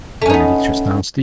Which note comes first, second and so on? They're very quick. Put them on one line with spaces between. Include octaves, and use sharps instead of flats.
A3 C#4 D#4 B3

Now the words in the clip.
Benedikt XVI.